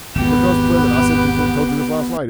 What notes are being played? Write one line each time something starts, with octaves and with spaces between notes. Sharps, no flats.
G#1 E2 B3 G4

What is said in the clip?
becomes president, I said you told you this last night.